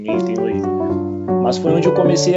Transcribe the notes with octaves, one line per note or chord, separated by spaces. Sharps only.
E4
F#3 F4
G4
G2
F#4
E4
G2 F4
F#3 F#4
D3 G4
B4
D5
D3 C#5
C#5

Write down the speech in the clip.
nem tem hoje, mas foi onde eu comecei